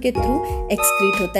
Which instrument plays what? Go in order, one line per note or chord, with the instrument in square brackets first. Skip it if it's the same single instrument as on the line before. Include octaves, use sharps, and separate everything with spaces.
[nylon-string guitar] F#4 A#4 F5 [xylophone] G#5
[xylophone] D5 A5 E6 [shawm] D#6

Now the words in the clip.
के थ्रू एक्सक्रीट होता